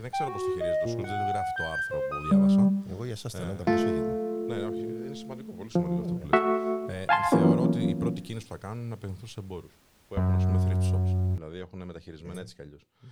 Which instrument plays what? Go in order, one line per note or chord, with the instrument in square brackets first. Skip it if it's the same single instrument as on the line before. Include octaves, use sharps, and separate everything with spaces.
[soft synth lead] G5
F#4
D#5
A#2
F#5
G6
C5
D#6
G3
[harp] A3 [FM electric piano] F4
[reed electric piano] F3
A3 F#4 E5 C#6
F5 G#5 A5 C6
E3 F#3 A#3 B3 C#4 F4
[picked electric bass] F#2